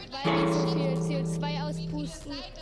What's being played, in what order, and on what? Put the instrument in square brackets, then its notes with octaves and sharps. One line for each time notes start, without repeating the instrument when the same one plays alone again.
[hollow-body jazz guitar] E3 G3 E4 G#4 A4 C#5